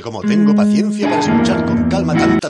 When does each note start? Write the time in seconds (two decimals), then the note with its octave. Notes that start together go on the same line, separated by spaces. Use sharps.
0.24 G#3
1.03 D4 E4 G#4 G#5 A5
1.25 E2 G2 E3 A#3
1.68 E2
2.13 E2 A2 E4 F#4 F#5